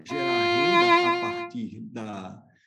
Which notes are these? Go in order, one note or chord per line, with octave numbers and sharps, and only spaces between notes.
F4